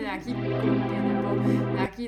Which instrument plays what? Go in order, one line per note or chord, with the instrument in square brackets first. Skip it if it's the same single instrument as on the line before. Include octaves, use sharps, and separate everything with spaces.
[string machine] B2 G#3 C4 E4 G4